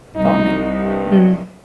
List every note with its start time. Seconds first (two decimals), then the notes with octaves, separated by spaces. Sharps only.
0.16 C2 D#4
0.83 G2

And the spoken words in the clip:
varning. Mm.